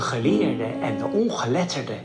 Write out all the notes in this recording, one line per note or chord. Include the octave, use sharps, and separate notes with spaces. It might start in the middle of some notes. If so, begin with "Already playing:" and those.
G#2 C4
C#4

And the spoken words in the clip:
geleerde en de ongeletterde